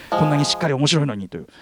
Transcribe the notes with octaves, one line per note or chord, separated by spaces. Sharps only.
F3 G#3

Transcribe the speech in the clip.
こんなにしっかり面白いのにという。